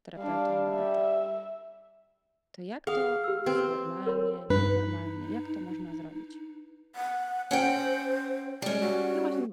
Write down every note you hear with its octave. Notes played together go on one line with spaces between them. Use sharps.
G3 D4 F5
E5
G#4 F5 F#5 D#6
G4 E6
C4 B4
A#4 C#5 C6
G2 D#4 B4
F#5
C#4 C5 F#5 G5
G3 G#3 C#4
F#4